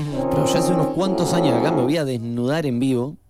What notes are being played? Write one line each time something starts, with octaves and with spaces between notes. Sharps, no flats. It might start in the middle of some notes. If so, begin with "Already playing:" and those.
D#3 F3 C4 C#4 D#4
F2 A2 F#3 C#4 E4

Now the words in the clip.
pero yo hace unos cuantos años acá me voy a desnudar en vivo.